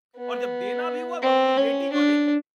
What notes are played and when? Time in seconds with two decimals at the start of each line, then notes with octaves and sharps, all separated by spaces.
0.17 B3
1.22 C4
1.58 C#4
1.92 D4